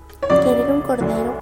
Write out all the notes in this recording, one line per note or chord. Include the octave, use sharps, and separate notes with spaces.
C#5
F2 C#3 F#3 D5
D2 D3 F#3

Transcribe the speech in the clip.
Querer un cordero